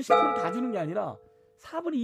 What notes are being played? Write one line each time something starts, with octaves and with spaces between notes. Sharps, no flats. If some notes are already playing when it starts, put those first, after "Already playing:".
A4 B4 F5 G#5 E6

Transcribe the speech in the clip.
10%를 다 주는 게 아니라 4분의